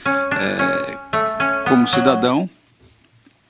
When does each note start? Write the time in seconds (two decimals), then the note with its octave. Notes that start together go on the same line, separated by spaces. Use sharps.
0.05 C#4
0.31 D4
0.59 C#4
1.13 A3
1.40 C#4
1.66 B3
1.93 F#3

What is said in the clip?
É, como cidadão